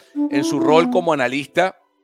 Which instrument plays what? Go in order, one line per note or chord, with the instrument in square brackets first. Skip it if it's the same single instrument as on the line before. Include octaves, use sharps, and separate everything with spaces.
[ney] D4
D4
E4
E4
C4
B3